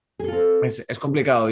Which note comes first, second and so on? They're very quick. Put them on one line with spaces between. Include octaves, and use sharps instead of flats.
G#4 A4 F4 C4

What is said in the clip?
es, es complicado.